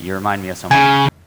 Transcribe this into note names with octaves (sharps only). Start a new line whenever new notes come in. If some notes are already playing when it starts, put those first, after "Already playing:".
C#3 G#5